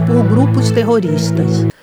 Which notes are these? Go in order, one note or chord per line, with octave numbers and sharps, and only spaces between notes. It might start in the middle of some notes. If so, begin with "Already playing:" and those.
Already playing: A2 E3
B4
A4
A2 E3 A#4
F#4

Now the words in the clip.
por grupos terroristas.